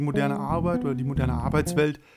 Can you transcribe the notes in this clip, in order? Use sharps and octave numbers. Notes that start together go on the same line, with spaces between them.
G#3
F1
B3
D#2
E1
F3